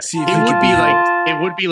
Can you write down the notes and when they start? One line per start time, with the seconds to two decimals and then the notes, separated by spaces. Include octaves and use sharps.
0.17 F4 A5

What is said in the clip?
see if it he would be, be like helped. it would be